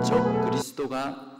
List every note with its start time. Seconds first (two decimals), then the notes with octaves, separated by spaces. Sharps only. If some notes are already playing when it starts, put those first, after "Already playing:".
Already playing: B2 F#3 A3 B4
0.12 B4
0.25 G#4
0.34 A4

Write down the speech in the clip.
적 그리스도가